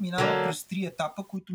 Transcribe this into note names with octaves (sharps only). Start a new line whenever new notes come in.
D3 F#3 A#3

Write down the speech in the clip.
минава през три етапа, които